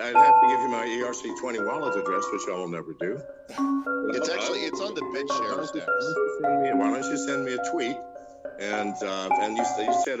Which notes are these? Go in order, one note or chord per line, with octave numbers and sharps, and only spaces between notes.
B4 A5
F#4
F#4
F#4
F4
B4
B4 B5
D6
F4
C#6
F#4 C#6
F#4
C#5
C#5
C#4 C#6
B4
B4
F4
F#4
F#4
C#5 C#6
C#5
B4
G#4
B4 F5
C#4
B4
B4
B4 F5
F#4
C#5
C#5
F#4 F#5
C#5
F#4 G#5
C#5 F#5
F#4 F5